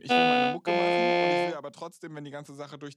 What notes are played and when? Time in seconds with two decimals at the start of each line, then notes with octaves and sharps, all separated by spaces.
0.10 B3
0.67 F3